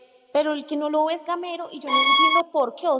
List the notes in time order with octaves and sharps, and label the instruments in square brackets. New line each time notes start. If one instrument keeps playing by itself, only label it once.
[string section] C#6